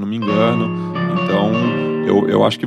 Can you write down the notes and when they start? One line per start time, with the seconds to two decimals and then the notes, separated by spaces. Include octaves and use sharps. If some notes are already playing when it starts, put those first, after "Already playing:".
0.22 C5
0.27 G#2 F3 G#3 C#5
0.95 F#2 C#3 F3 D5
1.16 C#5
1.28 D5
1.54 C#5
1.61 D#2 D#3 G3 C5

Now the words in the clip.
não me engano. Então, eu, eu acho que